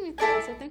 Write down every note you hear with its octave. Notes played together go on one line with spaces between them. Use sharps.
E4 A4 D5 G#5